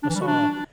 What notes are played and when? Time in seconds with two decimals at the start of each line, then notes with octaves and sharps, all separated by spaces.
0.03 D4
0.09 E3
0.15 G3
0.21 F#4
0.27 D4